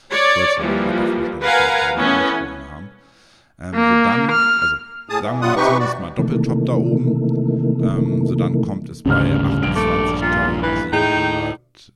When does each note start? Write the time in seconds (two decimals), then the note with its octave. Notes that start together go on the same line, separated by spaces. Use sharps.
0.11 C#5 D5
0.60 E3 F3 G3 A#3
1.43 A#4 B4 F5 F#5 G#5 A#5
1.96 E3 A3 B3 C#4
3.75 A#3
4.32 F6
5.09 A2 G#4 A5 D#6
5.23 E3
5.41 F#2 G3 F4 F#5 D#6
5.56 C3 E3 D#4 G4 B4 C#6
5.79 F#4 D5
6.19 C3 D#3 E3 A3 A#3
9.06 G#1 D2 G2 C#3 F6
9.63 A#1 G2 D7
9.76 A3 D6
10.22 A#2 F4
10.63 E3 B4
10.93 A2 D#4 G#4 G5